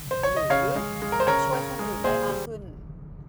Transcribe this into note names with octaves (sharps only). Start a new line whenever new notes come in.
C5
C#5
D#5
C#3 C#5 F5
G#3
G#3
A#4
C5
C#3 A#4 C#5
C#3
G#3
A#2 G#4 C5
G3